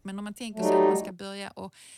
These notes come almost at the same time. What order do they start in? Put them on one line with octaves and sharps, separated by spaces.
A3 F#3 G3 D#4